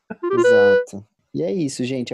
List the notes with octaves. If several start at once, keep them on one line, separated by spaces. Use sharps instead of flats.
F4
G4
F4
B4